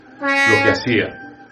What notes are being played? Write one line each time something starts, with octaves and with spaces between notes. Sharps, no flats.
C#4